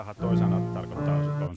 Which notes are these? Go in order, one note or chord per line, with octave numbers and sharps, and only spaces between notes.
A#1 F3
D3